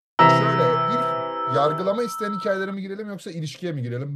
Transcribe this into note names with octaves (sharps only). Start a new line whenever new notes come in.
C3 E3 E5 A#5 E6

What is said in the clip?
Şöyle ilk yargılama isteyen hikayelere mi girelim yoksa ilişkiye mi girelim?